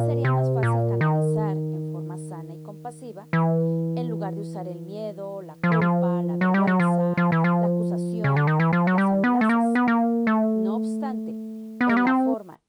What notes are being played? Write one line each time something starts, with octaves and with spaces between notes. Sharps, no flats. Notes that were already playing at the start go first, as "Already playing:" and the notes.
Already playing: A#2
C3
A#2
D#3
E3
F3
E3
F3
F#3
G3
F#3
F3
F3
E3
F3
C#3
D3
D#3
E3
F3
F#3
G3
B3
A3
A#3
B3
A#3
A3
B3
A#3
B3
C4